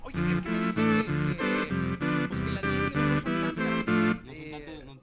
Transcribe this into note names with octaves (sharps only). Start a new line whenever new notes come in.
F2 D3 F3
F3 A3 E4
A2 E3 A3 D4 A4
D2 D3 F3
G3 B3 D4 A4 C5
F2 C3 G3
D3 F3 B3 D4
E2 C3 G3
E2 C3 G3 D4 G4
D2 D3 G3 B3 D4
E3 G3 B3 E4
E3 A3 C4 G4 C5
A2 F3 A3 D4 F4